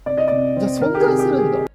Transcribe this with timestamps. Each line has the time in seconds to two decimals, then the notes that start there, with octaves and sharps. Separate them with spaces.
0.06 C3 D5
0.17 D#5
0.28 C3 D5
0.56 C4
0.81 D#3 A#4
0.95 G4
1.00 G#4
1.07 C3
1.19 G4
1.31 C3
1.38 G#4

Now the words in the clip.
じゃあ存在するんだ。